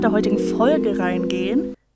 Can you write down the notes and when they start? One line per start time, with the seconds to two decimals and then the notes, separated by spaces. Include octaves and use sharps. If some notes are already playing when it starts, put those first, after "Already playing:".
Already playing: F#3 A3 C4 D#4 F#4
0.22 B4
0.33 A#4
0.46 G#4
0.58 A4
0.69 G#3 C4 F4 A#4
1.16 B4